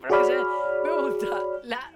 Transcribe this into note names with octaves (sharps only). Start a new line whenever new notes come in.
F#4 G#4 C#5 D5 B5 F6